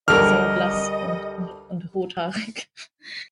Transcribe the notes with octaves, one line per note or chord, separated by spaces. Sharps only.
D2 G3 G4 A4 A#4 D#5 F6